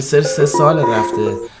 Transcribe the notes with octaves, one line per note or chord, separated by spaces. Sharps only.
C5
G#4
F4
C5
F4
F4
F4
A#4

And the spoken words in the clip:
سه سال رفته.